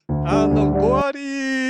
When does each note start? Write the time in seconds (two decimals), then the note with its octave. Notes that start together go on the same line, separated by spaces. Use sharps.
0.09 D2
0.31 D3 G3 D4
0.51 D2
0.71 D3 G3 D4